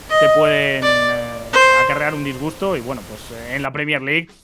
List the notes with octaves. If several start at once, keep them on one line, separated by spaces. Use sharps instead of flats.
D#5
D5
C5